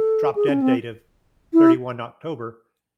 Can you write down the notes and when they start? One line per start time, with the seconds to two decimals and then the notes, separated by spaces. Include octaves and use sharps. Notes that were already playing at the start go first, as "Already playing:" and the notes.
Already playing: A4
0.36 G#4
0.49 C#4
0.62 C4
1.53 E4